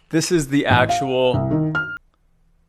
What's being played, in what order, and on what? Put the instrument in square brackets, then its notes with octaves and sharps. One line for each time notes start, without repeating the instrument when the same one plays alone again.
[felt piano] A1
F5
C2
D#3
F6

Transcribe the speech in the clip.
this is the actual